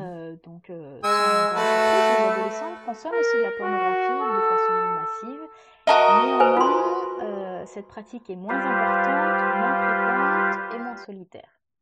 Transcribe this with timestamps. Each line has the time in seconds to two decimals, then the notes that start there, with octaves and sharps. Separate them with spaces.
1.04 G#3 G#5 E6
1.56 A3 F#4 B4 A5
3.12 A#4
3.63 F#4
4.22 A4
5.87 F#4 A#4 D#5 E5 A5
6.40 B4 C5 G#5
6.57 F4 C6
8.49 G3 F4 G4 B4 C5 F5